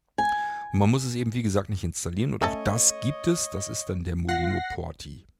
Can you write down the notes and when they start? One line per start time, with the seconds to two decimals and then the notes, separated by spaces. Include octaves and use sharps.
0.18 G#5
2.42 A3 C#4 A4 C#5 D#5
4.29 F4 F#5 A#6 C7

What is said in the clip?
Und man muss es eben, wie gesagt, nicht installieren. Und auch das gibt es. Das ist dann der Molino Porti.